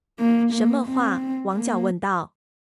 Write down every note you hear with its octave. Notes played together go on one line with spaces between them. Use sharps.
A#3
A#3
C4
A#3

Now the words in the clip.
什么话？王角问道。